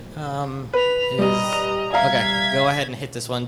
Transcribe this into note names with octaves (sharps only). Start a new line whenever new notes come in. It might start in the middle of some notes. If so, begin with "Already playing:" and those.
B4 B5 F7
G3 D#5 A#5
E5 F5 A#5 G#6 B6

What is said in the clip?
Um, is okay. Go ahead and hit this one.